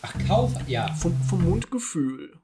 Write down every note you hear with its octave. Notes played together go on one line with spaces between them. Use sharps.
C2 F2
D#3
C3
F1 E3